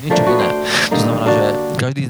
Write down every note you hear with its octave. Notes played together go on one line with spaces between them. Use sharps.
F3 A3 A#3 D4
B3 F#4
C5 G5
D3 G3 A#3 D#4
A#3 D4 F#4 D5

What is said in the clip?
niečo iné. To znamená, že každý